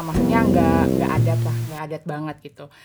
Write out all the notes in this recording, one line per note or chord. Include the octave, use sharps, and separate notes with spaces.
C2 F2 B3
A#2